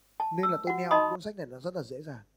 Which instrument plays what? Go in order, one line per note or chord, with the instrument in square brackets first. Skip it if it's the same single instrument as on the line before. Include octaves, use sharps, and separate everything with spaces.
[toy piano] A5
E6
F#4 F#5
D#4 D#5 A5 B5 C6 D#6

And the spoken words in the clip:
nên là tôi neo cuốn sách này là rất là dễ dàng.